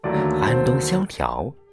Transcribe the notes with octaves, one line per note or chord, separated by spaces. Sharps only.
D#2 D3 F#3 A3 D5
C5